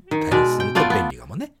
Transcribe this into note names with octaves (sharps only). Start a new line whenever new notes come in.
D#3
B2 G#3 D5
G5
A3 B3 F4 D5
B3